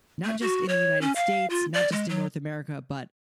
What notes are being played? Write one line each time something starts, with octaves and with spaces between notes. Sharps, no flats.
A3
F#4
C#5
C#4
F5
F4
D5
G#3
F#3